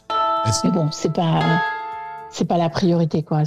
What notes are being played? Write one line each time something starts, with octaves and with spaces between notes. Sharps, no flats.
E4 A4
G#4 A4 F5 A5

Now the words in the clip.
Mais bon, c'est pas c'est pas la priorité quoi.